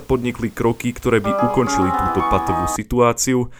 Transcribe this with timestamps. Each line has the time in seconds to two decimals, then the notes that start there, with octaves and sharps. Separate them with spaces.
1.24 G3
1.38 G#4
1.50 C6
1.66 C#4
1.82 C4
1.94 B3
2.06 E3
2.19 C#6
2.34 E3
2.48 D#4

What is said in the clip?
podnikli kroky, ktoré by ukončili túto patovú situáciu